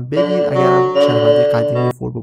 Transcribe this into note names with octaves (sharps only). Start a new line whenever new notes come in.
D3
F#3
D3
B2